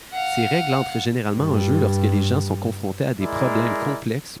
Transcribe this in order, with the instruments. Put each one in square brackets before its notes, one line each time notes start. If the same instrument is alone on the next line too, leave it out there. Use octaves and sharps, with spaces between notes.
[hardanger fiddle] F5 F#5
[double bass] G2 G3
[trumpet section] G#3 E4 A#4 D5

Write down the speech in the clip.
Ces règles entrent généralement en jeu lorsque les gens sont confrontés à des problèmes complexes